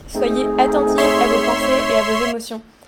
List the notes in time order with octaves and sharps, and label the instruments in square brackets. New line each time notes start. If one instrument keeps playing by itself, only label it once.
[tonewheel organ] A3 C4 D#4 [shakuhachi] G#4
[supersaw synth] C#5 E5 C6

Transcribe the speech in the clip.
Soyez attentif à vos pensées et à vos émotions.